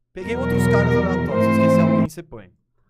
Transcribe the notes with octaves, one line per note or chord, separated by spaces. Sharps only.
E2 B2 F#3 A#4
G#2 E3 A3 C4 C5